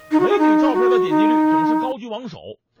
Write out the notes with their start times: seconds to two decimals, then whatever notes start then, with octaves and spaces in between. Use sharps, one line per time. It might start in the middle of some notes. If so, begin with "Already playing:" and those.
0.12 D#4
0.20 F#4
0.29 G#4
0.39 D#4
0.73 F#4
1.09 D#4